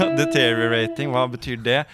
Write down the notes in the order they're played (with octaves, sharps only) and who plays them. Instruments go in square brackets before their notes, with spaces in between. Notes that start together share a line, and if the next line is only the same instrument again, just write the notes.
[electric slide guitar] E4